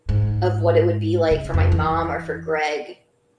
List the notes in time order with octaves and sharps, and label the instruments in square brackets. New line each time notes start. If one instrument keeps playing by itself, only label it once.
[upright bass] G#2
C#3
F2
E3